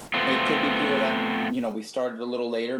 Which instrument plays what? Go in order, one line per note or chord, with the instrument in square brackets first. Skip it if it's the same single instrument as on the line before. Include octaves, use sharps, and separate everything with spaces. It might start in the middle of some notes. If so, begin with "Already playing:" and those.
[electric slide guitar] A3 B3 C4 F4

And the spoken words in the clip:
it could be people that you know we started a little later.